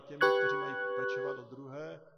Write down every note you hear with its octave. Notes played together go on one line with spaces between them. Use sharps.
G4 B4 C#6 F#6 G#6